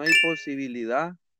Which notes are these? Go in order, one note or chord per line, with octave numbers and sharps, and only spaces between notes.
A6 D7 E7 F7